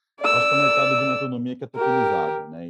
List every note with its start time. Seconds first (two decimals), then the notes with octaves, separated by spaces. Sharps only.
0.20 D5 E6
1.76 G4 A#4